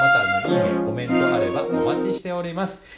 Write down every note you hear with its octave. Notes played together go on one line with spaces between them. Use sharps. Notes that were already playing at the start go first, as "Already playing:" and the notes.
Already playing: F5
F3 G#3 C#4
F3 C4 D#4 F5
C#5
F3 C4 D#4 A#4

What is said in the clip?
また、あの、いいね、コメントあればお待ちしております。